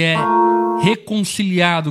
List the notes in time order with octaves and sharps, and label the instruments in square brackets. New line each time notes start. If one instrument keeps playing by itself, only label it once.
[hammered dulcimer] A3 A#3 F4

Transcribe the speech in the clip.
é reconciliado